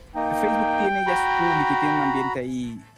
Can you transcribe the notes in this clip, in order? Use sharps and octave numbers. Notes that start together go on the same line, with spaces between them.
A#3 D#4 G5
F#4 A#5 B5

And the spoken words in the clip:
Facebook tiene ya su público y tiene un ambiente ahí